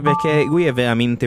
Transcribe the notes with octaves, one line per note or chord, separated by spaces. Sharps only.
D3
F3 A5 D6
D3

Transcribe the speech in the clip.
perché lui è veramente